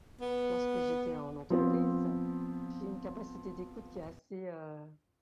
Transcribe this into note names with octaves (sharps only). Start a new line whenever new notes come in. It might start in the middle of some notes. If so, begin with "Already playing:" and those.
B3
F3 B3 C4